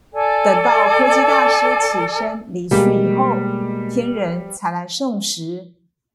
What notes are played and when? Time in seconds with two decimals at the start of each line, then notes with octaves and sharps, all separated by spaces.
0.13 A4 D5 G#5
2.71 B2 G3 G#3 A#3 G4